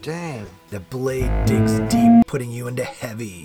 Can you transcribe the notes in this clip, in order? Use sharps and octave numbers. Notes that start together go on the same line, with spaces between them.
G#1
A2
A#3